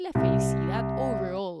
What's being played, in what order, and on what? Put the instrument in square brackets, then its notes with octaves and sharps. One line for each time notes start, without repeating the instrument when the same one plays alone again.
[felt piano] C2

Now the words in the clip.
la felicidad overall,